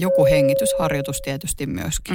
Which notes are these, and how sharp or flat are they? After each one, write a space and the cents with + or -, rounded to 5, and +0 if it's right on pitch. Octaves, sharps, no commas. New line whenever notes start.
C#5 -35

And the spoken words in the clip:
Joku hengitysharjoitus tietysti myöskin.